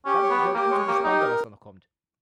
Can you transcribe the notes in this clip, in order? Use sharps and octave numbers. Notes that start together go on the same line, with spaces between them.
C#4 G4
C#5
B3
G4
A#3 G4
G#3 C#5
A#3 G4
D#4 G4
A#4